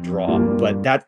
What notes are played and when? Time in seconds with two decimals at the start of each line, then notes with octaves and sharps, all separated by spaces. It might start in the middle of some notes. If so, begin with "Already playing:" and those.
Already playing: F2
0.27 G2 A#2 G3 A#3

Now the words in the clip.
draw. But that